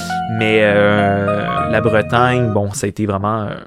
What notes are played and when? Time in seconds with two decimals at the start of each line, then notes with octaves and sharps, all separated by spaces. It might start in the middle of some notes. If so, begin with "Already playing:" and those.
Already playing: F#2 F3 A3 F5 F6
0.10 F#5 F#6
0.39 F#5 F#6
0.69 C#3 F3 C4
0.97 F5 F6
1.27 D#5 D#6
1.48 C#6
1.57 F2 C3 D#3 A#3 D#5 D#6
1.87 D#5 D#6
2.16 F#4 F#5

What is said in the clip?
Mais euh, la Bretagne, bon, ça a été vraiment